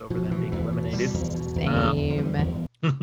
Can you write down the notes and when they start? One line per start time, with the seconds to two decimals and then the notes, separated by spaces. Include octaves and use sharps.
0.10 B2 F3
0.31 B2 E3
0.52 E2 E3
0.73 B2
0.93 B2 G3
1.14 E2
1.35 B2
1.56 E2
1.76 E2
1.97 E2
2.10 F3
2.17 E2 G3
2.38 E2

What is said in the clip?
over them being eliminated. Same.